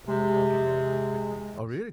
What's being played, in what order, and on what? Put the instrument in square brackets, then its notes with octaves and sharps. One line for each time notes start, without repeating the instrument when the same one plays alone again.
[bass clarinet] C3 [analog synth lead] G#3